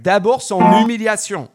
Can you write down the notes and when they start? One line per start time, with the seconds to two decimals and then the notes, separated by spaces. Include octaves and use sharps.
0.60 G#3 A#3 F4 F#4 A5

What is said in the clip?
D'abord, son humiliation.